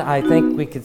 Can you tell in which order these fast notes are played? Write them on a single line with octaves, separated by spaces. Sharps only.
D#4 F#4 B3